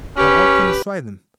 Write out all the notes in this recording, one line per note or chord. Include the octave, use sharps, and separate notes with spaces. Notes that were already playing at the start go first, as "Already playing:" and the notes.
C#4 G4 B4